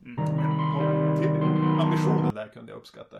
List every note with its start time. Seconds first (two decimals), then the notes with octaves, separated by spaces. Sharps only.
0.17 C3 D#3 G3 A#5
0.38 B5
0.51 B5
0.59 C6
0.80 C3 D#3 G3
1.41 D#3 F#3 B3 C6
1.56 C6
1.63 B5
1.74 A#5
1.84 A5
2.04 D#3 F#3 B3